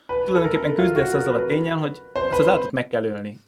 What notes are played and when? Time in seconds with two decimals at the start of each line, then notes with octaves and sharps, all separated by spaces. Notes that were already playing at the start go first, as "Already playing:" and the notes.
0.09 B4
0.35 A4
0.44 A#4
0.79 F4
0.96 F#4
1.12 A#4
1.30 B4
2.16 C5
2.32 B4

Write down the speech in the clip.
tulajdonképpen küzdesz azzal a tényen, hogy azt az állatot meg kell ölni.